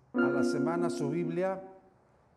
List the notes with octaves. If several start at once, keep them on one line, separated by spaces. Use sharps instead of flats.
B3 C#4 F4 F6